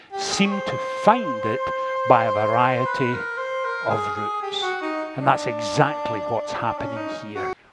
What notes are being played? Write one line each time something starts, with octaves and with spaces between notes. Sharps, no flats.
G4
G#4
C#5
C5
B4
A#4
C5
A#4
G#4
G#4
G4
F#4
D#4
D4
C#4
D#4
F#4